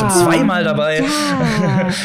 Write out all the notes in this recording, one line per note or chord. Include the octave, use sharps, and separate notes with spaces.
F4
E4
C#4
G#3